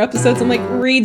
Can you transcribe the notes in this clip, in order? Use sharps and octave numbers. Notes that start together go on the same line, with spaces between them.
B2 E3
G3
G2 F#3
G2 G3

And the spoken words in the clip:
episodes, I'm like, Reed